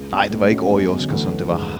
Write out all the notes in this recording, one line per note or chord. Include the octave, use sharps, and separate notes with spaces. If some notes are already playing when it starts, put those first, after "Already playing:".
Already playing: C#2
B3
A2 G#3
C#4 F#4
C#4
E2 A3
F#3
E2
D3
D2 E3
D2
G#2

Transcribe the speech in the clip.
Nej, det var ikke Ori Oskarsson, det var